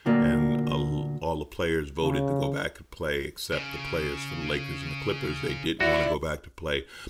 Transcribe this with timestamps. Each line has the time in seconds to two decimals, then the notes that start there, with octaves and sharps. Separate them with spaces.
0.06 D2 A#2 A#3 D5
2.02 C#3
3.52 C#3
5.81 D3 E4 F#4 D5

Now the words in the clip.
and all the players voted to go back to play except the players for the Lakers and the Clippers. They didn't want to go back to play.